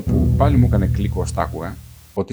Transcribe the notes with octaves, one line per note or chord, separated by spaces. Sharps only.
D#1 B1 B2